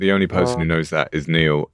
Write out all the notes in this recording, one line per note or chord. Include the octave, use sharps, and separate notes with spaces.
B2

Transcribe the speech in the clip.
The only person who knows that is Neil.